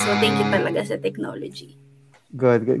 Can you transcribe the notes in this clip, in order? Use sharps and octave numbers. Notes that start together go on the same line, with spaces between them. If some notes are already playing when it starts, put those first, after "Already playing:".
Already playing: G#2 B2 B3
C#3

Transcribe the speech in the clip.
So, thank you talaga sa technology. Good, good.